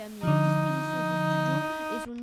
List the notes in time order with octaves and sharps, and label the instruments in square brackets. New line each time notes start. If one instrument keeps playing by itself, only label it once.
[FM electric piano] D3 F3 [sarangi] D#4